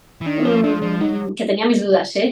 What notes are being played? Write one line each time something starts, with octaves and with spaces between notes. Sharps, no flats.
E3
D#3 D4
F3 C#4
F3 D4
F3 D4
F#3 D#4